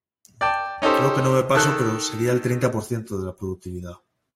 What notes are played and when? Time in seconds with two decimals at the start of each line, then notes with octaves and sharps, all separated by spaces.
0.41 D5 G5 A5
0.82 C#4 D#4 G4 A4 C5
1.55 D#3 A4 A5 F#6